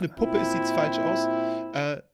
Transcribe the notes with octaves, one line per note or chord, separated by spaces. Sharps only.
A#2 C4 E4